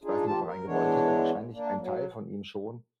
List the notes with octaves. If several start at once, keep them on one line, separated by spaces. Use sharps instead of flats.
D4 D#4 F4 G#4
A#2 F3 F4 G4 A5
A#4
E3 G#3 B3 D4 C#5
A#3 D4
F#3